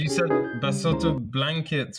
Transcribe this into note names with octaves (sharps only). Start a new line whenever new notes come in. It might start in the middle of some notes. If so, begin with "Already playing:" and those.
C#4 G4 G#4
C#4 D#4 E4 F#4 G#4 B4
G6
C#3 G3
D2 G#3 C#4 E4 C5 A#5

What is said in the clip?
you said Basotho blankets.